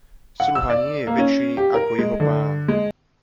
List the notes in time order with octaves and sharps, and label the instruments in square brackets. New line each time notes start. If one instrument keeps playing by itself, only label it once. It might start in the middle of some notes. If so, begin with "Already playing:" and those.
[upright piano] F#5
E6
D5
A#3
C#4
G4
A#4
G#3
D3
G#3